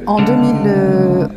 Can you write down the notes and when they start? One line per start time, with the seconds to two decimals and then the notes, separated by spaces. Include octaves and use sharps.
0.19 C#2 D3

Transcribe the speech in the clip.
en, 2000,